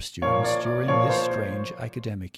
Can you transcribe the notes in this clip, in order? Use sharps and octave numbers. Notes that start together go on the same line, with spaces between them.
A#2 F3 A#3 C#5
D5
D5
A#2 F3 A#3 C#5
C5